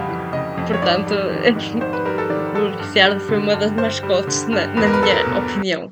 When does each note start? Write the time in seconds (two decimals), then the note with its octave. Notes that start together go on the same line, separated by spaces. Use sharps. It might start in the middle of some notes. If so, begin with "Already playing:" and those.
Already playing: F2 C#3 G3 F5 F#5 B5
0.09 E3
0.33 C#3 D#5
0.57 F2
0.73 C#5
0.82 G#2 D5
1.07 G3
1.32 D#3
1.56 G#2
1.81 G#2 C5
1.93 B4
2.05 G3 A#4
2.18 A4
2.30 D#3 D5
2.54 G#2 A4
2.79 G2
3.05 G3
3.29 D3
3.54 G2
3.78 G2 C5
4.03 G3
4.27 D3
4.52 G2
4.77 E2 B4
4.87 A#4
4.93 B4
5.02 F#3 A4
5.10 A#4
5.26 B2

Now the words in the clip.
Portanto, o Ricciardo foi uma das mascotes, na, na, minha opinião.